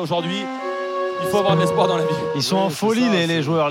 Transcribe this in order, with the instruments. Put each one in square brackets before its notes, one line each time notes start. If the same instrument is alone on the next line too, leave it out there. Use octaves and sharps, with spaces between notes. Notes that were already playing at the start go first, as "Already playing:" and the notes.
[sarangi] C4
[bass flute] F#4 [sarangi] C#5
[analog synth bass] E3 [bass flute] A#4